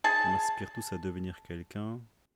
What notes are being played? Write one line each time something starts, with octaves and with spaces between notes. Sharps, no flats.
G#4 A5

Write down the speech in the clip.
On aspire tous à devenir quelqu'un,